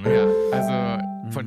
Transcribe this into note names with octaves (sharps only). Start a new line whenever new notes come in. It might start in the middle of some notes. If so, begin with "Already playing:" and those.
G3 A4 C5
G3
G3 E5 G5
G3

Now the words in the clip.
ne. Ja, also von mhm.